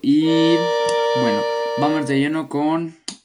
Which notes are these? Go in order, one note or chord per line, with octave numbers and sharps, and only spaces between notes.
A#4 D5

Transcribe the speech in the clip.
Y bueno, vamos de lleno con